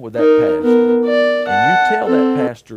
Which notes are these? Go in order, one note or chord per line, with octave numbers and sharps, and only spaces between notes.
D#4 A#4
B3 A#4
D5
F#5 A5
C4 A4